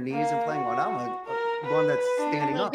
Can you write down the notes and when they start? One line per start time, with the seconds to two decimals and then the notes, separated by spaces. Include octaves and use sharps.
0.12 A#3
0.51 F#4
1.26 A#4
1.65 B4
2.19 D4